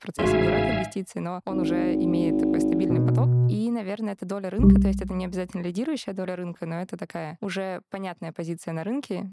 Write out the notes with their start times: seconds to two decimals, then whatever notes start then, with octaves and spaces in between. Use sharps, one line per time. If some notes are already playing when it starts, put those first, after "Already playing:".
0.19 A1 G#2 C#3 F#4 E5 F5 G#5 C6
1.49 G#1
2.90 B2
4.59 B1 G3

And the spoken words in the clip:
процессе возврата инвестиций, но он уже имеет такой стабильный поток. И, наверное, это доля рынка, то есть это не обязательно лидирующая большая доля рынка, но это такая уже понятная позиция на рынке.